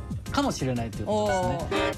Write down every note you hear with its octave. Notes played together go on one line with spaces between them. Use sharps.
F#5
A2 G3 G#3 D#4 G4